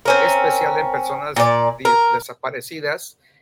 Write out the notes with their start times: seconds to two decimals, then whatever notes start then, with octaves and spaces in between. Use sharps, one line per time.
0.06 C4 C#4 A#4
1.36 A#2 D5
1.85 A#4